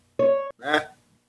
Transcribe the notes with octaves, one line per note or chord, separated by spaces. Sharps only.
C#5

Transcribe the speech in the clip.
Né?